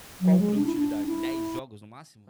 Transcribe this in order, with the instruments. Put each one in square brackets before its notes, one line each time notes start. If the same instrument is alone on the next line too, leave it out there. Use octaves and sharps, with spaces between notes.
[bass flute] F#3
G#3
D4
E4
D4
E4